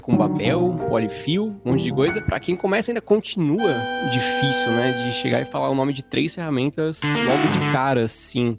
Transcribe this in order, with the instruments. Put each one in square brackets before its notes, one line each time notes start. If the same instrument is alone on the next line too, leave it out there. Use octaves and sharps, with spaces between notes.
[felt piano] D3 D#3 F#3
B1
G4 A#4 F5
E2 G3
C#2
F#6 C#7
[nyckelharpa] B3 G5
[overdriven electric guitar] D3
A#3
E4 F#4
G#2 D3
D3